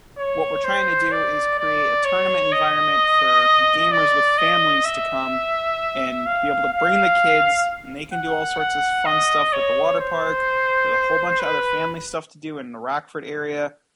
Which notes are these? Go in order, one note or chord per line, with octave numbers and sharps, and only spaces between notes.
C#5
C5
D5
D5
C#5
D#5
D5
D#5
E5
F5
F5
F#5
F#5
D#5
C#5
C5
B4